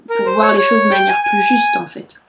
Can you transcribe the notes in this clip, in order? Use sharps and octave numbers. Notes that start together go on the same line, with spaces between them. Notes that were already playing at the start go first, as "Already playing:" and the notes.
A#4
C5
C#5
C#5
G5
G#5
G#5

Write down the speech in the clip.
pour voir les choses de manière plus juste en fait.